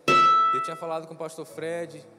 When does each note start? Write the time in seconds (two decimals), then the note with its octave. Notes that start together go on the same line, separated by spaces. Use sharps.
0.08 E5